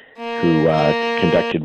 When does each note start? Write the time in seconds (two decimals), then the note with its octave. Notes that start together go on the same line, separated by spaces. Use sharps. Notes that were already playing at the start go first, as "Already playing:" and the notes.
0.18 A#3
0.73 A#3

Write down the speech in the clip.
who uh, conducted,